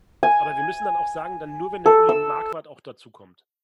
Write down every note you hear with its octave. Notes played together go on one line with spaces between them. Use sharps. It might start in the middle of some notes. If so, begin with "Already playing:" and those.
G#5
A4
E6